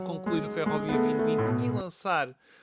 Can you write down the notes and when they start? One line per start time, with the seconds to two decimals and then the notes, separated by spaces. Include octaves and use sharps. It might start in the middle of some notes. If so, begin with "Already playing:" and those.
Already playing: F#3
0.26 G#3
0.66 G#3
0.89 B3
0.93 A3
1.19 A3
1.38 A2
1.45 B2